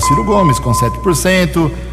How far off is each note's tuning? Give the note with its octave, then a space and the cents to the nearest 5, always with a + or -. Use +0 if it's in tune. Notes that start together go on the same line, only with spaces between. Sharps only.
C6 -40